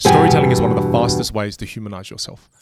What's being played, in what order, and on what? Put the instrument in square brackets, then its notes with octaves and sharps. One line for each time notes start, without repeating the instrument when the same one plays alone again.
[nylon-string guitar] E2 G2 B2 B3 G4 G#5